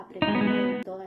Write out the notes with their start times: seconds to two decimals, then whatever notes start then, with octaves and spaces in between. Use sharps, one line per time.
0.22 D#4
0.28 G#3
0.35 B3
0.41 G#3
0.47 B3